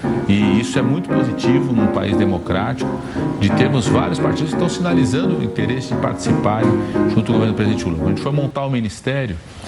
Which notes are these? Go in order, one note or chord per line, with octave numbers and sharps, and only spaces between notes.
D#2 C#3 F3
C#2 C3 F3 G#3
F#2 C#3 G#3
F#2 D#3 G#3 C4 D#4
C#2 C3 F3
A#1 A#2 G#3 C#4
A#1 A#2 F3 C4 D#4
F1 F2 C3
C#2 C#3 G#3 C4
F#1 F2 C3 D#3
A#1 G#2 D#3 A#3
F1 F2 D#3 F#3
F2 D#3 F#3 C#4
D#2 C#3 F#3 C#4
F1 F2 C3 F#3
D#2 D#3 F#3 A#3
F#1 F2 D#3
F#1 F#2 C#3
F2 C3 D#3 A#3
G#2 F3 C4 D#4
G#2 F3 G#3 D#4
G#2 D#3 F#3 A#3 C#4
C2 A#2 G#3
D#2 D#3 F#3 C#4
D#3